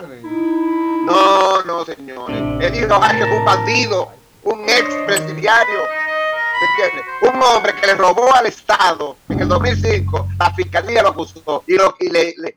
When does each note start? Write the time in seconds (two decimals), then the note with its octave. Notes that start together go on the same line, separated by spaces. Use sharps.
0.24 D#4 E4
2.29 A1 C3 D4
3.04 A2 A#4 A5
4.62 D4 C5 C#5 D#5
5.04 D#3
5.54 B4
5.69 D#5
5.90 D#4
6.07 D#5
6.32 A#4
6.53 B5
6.74 F#4
7.08 C5
7.48 F#5
7.70 C#5
9.30 F#1 G#3 D4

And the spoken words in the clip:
tenía. No, no, señores. El hijo Jaque fue un bandido, un ex presidiario. ¿Me entiendes? Un hombre que le robó al Estado en el 2005. La fiscalía lo acusó y, lo, y, le,